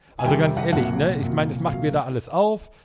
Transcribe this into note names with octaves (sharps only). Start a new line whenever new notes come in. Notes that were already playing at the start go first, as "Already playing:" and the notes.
G#5
F2 C3 D#3 G3 G5
F#5
C2 A#2 F#3 F#5
C2 A#2 F#3
C2 A#2 F#3 F5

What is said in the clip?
Also ganz ehrlich, ne? Ich meine, es macht wieder alles auf.